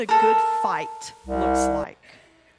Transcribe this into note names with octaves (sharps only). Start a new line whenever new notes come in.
A4 A#4
C2